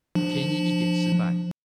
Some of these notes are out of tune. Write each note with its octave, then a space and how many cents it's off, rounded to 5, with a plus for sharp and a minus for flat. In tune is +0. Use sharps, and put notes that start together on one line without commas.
F3 +0 D4 +20